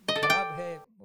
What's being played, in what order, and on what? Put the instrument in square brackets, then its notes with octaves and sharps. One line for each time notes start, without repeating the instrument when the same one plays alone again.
[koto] D#5
A4
D5
G5